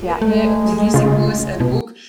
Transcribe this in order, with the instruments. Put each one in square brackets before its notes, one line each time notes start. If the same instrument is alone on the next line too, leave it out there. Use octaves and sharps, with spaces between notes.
[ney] G#3 [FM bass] A3
[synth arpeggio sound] C#3 F4
[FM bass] B2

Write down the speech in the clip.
Ja. wij op die mhm. risico's en ook